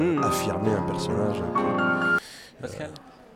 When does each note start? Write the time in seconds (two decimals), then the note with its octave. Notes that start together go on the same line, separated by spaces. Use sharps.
0.16 F2 D#3 G3 D#6
0.63 F2 C#3 G#3
1.09 A#1 A#2 F3 G#3
1.55 G2 F3 G#3 C4 C#6
1.78 F6
2.02 F6